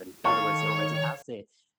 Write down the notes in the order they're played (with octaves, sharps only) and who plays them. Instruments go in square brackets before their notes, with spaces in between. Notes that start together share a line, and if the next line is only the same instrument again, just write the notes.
[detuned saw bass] D#3 [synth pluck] A4 F5 A5 [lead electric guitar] C#5 [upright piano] C#6